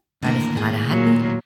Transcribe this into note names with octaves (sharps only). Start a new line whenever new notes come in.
D#2 A2 D3 A#3 A#4
A#3 G#4
A#2 F#3 A#3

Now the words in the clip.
weil wir es gerade hatten,